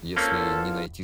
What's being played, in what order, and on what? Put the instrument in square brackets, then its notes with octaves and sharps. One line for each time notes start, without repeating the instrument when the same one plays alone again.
[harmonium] E2 F4 F5 [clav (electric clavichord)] A#3 C4 C#4 [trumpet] A4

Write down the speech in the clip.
Если не найти